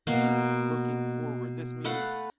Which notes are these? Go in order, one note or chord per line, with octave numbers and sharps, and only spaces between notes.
B2 A#3 F#4 F5
A3 B4 F5 F#5